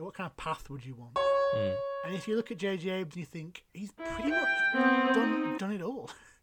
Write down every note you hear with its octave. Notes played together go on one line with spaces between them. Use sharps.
C#5
E4
G5
B3 C4
D#4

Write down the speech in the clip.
What kind of path would you want?" Mm. And if you look at JJ Abrams, and you think he's pretty much done done it all.